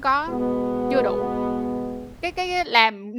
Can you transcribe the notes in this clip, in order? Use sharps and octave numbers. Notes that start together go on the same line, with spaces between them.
B2 G#3 B3